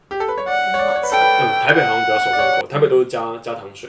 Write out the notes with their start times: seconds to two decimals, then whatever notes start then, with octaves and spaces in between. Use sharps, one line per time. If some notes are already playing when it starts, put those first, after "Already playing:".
0.11 G4
0.20 A4
0.29 B4
0.38 C#5
0.48 D5 F#5
0.74 C#5
0.79 D5
0.96 C#5
1.03 B4
1.11 A4 G5
1.21 B4
1.75 F#5
2.33 D5
2.39 C#5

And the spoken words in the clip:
很很好吃。嗯，台北好像比较少这种口味，台北都是加加糖水。